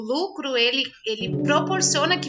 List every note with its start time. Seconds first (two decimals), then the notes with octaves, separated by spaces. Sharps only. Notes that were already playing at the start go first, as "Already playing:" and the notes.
1.21 F#3
1.27 D3
1.33 C#3
1.39 D4
1.45 F#3